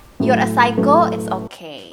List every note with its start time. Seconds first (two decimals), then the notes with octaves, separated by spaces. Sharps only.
0.20 A2 F#3 A3
0.78 A2 F#3 A3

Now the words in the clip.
you're a psycho, it's okay.